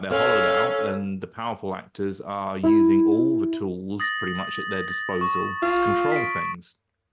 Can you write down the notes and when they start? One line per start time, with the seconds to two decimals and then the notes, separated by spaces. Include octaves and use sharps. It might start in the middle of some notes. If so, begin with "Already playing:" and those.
0.11 C#4 A4 A#4 C5 C#5 F5
2.63 E4
4.00 D#6 A6 A#6
4.88 A6
5.21 C#6
5.63 F4
6.12 B6 D7